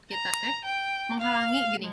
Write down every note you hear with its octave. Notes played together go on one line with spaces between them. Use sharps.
A#5
G5
F5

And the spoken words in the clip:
kita teh menghalangi gini